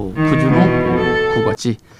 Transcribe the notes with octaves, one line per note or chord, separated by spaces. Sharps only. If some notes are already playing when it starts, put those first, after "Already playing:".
D#3
B2 E3
A4